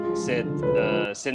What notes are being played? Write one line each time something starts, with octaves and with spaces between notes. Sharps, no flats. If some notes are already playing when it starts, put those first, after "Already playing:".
Already playing: G#3 F4
F3
D3
D3
G#3 B4
F3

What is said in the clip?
cette, cette